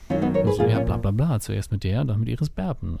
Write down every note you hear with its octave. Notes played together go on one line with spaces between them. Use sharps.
F#2 D#3 F#3 C#4 F4
B3 D#4
A#4 C#5
G#4 B4
A#2 F3 F4 G#4
C#4 F4